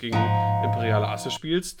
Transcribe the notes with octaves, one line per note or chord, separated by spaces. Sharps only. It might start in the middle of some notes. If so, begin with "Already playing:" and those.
G#2 F3 D#4 F#5 A#5